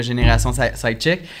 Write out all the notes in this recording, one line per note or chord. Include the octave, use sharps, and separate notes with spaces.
G1 G#2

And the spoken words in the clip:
Génération Sidecheck.